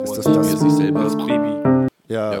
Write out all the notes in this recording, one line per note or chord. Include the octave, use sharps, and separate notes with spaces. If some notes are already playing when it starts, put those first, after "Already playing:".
Already playing: C4
D#3 A3
D3 D#3
A3
D4
C3